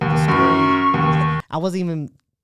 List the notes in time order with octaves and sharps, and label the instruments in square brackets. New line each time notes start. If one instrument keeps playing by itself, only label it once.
[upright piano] D#2
[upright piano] F#2 [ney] C#6
[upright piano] D#2